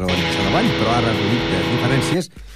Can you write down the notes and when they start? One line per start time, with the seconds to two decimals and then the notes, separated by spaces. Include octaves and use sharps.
0.09 C#3 E3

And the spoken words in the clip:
del Lliçà de Vall, però ara reduït de diferències